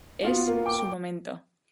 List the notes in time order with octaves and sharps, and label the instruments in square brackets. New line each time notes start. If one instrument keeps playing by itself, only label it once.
[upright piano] B3 F4 F#4
A#3
G5 D6